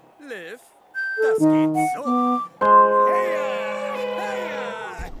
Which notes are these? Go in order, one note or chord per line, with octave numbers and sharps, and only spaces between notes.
G6
A4
D#3 D#4
F#5
B3 D6
G#3 C5